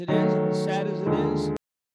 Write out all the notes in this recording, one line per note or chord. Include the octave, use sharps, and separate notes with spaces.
D#3 F#3 A3
D#2 D3 F3 G#3